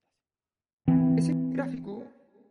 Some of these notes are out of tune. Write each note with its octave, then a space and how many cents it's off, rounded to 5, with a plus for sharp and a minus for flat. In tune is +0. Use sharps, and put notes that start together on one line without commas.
E3 +0 C4 -35